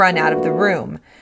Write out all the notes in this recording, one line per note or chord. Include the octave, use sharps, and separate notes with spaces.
A3 A#3 D4 F4 F#4 B4